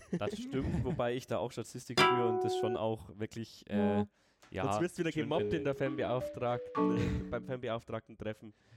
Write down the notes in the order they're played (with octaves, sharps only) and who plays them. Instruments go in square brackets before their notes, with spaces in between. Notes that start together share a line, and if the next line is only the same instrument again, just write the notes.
[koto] E4 G4 F5 [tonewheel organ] F#4
[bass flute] G#3
[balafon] G#4
D#4
D5
B4
F#3 D4 A4 A5 C#6 D6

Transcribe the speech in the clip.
Das stimmt, wobei ich da auch Statistik führe und das schon auch wirklich, äh, ja. Jetzt wirst du wieder gemobbt finde. in der Fanbeauftragten, äh, beim Fanbeauftragten Treffen.